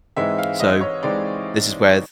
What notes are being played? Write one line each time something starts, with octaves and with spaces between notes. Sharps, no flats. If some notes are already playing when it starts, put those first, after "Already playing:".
G#2 E3 G#3 C4 D#4 E5
F5
D#5
C#5
E3 G#3 C4 D#4 D5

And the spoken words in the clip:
So this is where